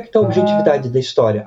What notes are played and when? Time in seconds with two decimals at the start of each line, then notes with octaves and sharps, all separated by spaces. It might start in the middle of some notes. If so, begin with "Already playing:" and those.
0.21 A#2
0.28 A2
0.35 G#3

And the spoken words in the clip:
que está a objetividade da história?